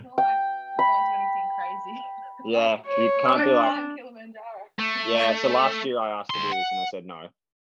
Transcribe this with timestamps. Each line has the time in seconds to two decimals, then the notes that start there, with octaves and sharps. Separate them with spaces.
0.18 G5
0.79 B5
2.87 C#5
3.36 D4
4.79 A3
6.30 D2 C6
6.52 F#5